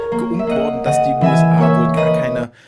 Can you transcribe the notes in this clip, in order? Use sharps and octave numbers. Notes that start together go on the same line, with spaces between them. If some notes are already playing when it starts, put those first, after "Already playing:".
Already playing: G#4 A#4 C#5
A#3
E5
A#3 D#5 F#5
C#3 D#5 F#5
E3 E5 G#5
A#3 C#5 E5
A#3 B4 D#5